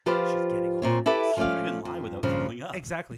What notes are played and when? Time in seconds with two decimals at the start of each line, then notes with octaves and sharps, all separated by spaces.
0.06 F3 F4 G4 B4 C5 D5
0.82 A#2 C4 C#5
1.06 E4 G4 A4 B4 D5
1.37 F3 A3 C#4 D5 F5
1.85 F2
2.23 G2 A#2 C#3 F3 G3 C4